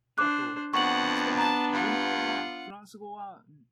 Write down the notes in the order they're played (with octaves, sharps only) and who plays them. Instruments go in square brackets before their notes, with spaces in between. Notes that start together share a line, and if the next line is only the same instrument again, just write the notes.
[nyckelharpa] D4 C5 [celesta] D6 F#6
[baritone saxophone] F2 [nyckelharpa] B3 D4 [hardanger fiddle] F#5 [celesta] C#6 F#7
[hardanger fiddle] A5 [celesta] A#5
[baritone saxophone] G2 [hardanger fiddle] F4 F#5